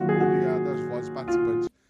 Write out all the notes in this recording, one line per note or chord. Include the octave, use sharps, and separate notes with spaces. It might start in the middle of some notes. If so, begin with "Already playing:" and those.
Already playing: D#3 F#3 A#3 F4 F#4
G#4
F#4
F4